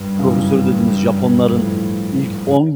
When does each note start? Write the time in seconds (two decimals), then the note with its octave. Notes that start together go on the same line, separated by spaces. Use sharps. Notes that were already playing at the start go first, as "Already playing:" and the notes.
Already playing: G2
0.17 F#2 C#3 E3
1.53 A2 F3 A3
2.22 G#2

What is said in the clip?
profesörü dediğimiz Japonların ilk 10